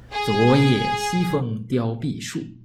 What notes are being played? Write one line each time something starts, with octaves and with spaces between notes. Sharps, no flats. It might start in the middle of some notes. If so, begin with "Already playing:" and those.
G#4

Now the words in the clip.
昨夜西风凋碧树，